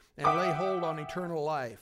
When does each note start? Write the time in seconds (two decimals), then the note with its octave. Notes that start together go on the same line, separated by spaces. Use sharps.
0.24 E5 F#5 G5 D6 D#6